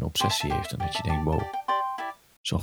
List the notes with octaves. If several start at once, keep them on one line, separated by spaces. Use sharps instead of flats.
G4 C5 G5 C6
E5 A5
E5 A5
G4 C5 G5
E5
G4 D5 G5
E5 A5
G4 D5 A5 D6
A5
G4 D5 G5
G5
G4 D5 G5 C6
E4 G4 D5